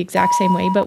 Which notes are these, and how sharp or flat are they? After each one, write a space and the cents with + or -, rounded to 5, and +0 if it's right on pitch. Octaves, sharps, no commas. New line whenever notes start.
B5 -40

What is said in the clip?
exact same way, but